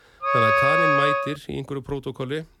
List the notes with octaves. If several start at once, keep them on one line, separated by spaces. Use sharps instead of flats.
C#5 D#6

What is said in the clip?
Þannig að kaninn mætir í einhverju prótokolli